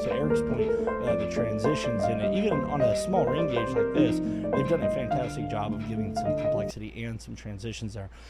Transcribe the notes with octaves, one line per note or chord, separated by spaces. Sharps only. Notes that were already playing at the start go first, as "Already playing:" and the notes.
Already playing: G3 A3 D5
C5
D#2
A#4
A3
A4
A#4
A3
C5
F2 D5
A3 D5
A3 C5
D5
G2
D#5
F5
G3 D#5
D#2 C5
G3 D#5
D#2
A#4
C5
G3 D5
C5
C3
A#4
F3 D#4
A2
D5
C2 C5
C2 D#5
D3 F5
D3
A2
A3
F5
D3 D#5
D#5
G3